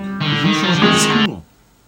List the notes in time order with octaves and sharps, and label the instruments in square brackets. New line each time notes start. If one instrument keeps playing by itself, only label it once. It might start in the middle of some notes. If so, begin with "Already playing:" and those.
Already playing: [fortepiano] G3
[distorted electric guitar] D#3
D3
D#3
F3
D3
[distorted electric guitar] D#3 [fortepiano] G#3
[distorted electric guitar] D3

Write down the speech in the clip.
vous changer un discours.